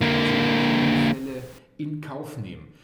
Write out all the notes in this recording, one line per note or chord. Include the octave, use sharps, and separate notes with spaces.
D3 A#3